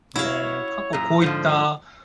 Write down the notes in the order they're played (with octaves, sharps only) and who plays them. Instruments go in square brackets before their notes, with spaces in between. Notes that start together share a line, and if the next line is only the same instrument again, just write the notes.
[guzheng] E4 F5 [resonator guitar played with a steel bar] F#4 [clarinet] C#5
[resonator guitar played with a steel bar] F#2 A#2 [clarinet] A#5
[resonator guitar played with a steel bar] G#2 D3 F3 [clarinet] C5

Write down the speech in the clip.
で、過去こういった